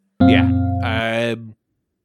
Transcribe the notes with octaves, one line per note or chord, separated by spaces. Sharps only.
F#2 A#2 C4 F5